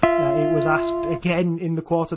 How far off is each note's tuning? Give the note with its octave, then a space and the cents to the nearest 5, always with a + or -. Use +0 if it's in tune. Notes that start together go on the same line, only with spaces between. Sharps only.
F4 -20 E5 +0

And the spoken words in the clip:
Uh, it was asked again in the quarter.